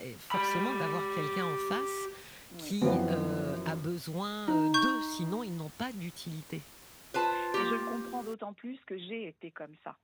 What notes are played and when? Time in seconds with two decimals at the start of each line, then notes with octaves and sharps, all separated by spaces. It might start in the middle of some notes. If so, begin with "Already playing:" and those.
0.32 G4 B5
2.82 F#2 E3 F3 B3 C4
4.48 D#4
4.74 C#6 G6
7.14 F4 B4 C5 A5
7.54 A#3 G4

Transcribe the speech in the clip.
forcément, d'avoir quelqu'un en face Oui. qui euh, a besoin euh, d'eux, sinon ils n'ont pas d'utilité. Mais je le comprends d'autant plus que j'ai été comme ça.